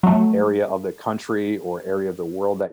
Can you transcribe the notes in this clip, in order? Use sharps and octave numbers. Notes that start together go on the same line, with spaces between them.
F#3 A3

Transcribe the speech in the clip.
area of the country or area of the world that